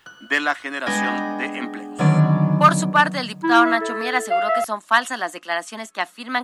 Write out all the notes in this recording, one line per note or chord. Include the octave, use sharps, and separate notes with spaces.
F#6
G#3 B3 D4 G5 G#5 A#6
D3 D#3 F#3 B3 C#4 D5
E4
E5
A4
F5
E5